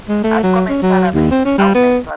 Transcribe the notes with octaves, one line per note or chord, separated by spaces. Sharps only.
G#3
A3
F#3
C#4
F#3
D#2
C4
C#4
G3
B3